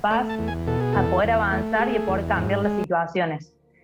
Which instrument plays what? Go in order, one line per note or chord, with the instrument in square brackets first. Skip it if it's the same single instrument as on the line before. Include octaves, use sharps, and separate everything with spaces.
[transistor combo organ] A3 D5
A5
E2
G#5
B2 A4
G#4
E2 A4
E2
A3
A4
A3 G#4
E2
G#2
G#3